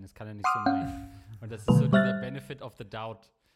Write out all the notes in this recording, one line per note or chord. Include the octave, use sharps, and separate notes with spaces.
F#5 C6 D6 D#6 F6
C#4 F5 F#5
B2 D3 D#3 F#3 A3 B4
G3 C5 E5 F6 F#6 A6